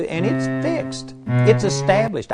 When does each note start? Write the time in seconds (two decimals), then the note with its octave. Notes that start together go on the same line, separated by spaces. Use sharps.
0.16 C3
1.28 B2
1.65 C#3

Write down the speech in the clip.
And it's fixed. It's established.